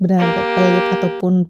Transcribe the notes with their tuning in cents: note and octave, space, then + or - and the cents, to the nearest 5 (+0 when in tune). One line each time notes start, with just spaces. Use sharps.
A#3 +10 G4 +0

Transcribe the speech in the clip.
beneran pelit ataupun